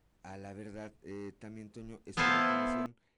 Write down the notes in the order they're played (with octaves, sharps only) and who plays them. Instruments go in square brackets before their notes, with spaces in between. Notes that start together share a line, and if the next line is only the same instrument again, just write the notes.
[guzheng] B3 E4 A4 C5 F5 G#5